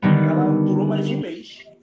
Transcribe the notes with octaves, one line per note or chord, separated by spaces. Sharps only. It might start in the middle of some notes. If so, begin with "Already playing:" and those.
D3 D#3 G3 B3